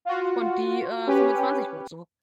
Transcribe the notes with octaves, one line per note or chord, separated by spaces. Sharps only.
F4 F#4
C#4 G4 B4